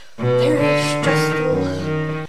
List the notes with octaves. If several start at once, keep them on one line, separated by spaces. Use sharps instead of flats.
B2
D3
D#3
F#2
D#3